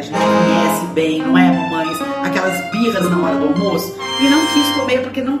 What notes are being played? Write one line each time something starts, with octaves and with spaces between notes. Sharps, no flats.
E3 G#3 G#4 A#4 C5
C4
A5
A5
D#6
C#4
F5
D#6
F4
C#4
C6
A#3 C4 C6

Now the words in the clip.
gente conhece bem, não é, mamães? Aquelas birras na hora do almoço. E não quis comer porque não